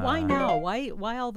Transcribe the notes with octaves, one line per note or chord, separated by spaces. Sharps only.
B2 F#3 C#5
D5
F5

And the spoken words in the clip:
why Uh, now? Why why all of